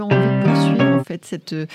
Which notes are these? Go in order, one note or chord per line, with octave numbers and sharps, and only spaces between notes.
C3 G3 G4
D#3 A#3 C#4
C3 C#4 C#5